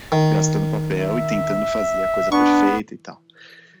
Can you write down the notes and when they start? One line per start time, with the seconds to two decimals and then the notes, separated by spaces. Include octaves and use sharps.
0.12 D#3
0.94 E5
2.32 B3 D4 C#6